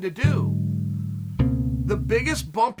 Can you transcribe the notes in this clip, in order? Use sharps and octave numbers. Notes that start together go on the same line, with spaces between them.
G#2 D3 F#3 G#3
C#2 B2 A#3 C4